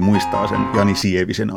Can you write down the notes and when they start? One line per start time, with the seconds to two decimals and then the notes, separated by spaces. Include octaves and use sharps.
0.02 A5
0.14 F2 G#5 A#5
0.34 G1 A#5 C6
0.54 C3 A#5 C6
0.74 C#3 B5 C#6